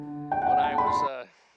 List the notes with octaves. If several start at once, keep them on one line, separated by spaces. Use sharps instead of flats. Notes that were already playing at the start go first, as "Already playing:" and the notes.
Already playing: D3
G5
F#5
G5
A5
B5
C6